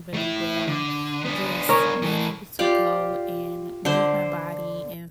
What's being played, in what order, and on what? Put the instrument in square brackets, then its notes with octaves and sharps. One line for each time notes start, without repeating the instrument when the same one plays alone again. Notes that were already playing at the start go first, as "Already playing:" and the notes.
[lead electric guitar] A3 E4
D3
B3 D4
[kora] A#4 C#5
[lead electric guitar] E3 A4
[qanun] F4 G4 D5
D3 C5